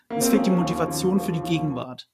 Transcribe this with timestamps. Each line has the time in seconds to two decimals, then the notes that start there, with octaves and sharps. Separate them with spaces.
0.10 A#3
0.21 C4
0.32 F3 C#4
0.60 D#2
0.88 D#2
1.16 F3
1.43 D#2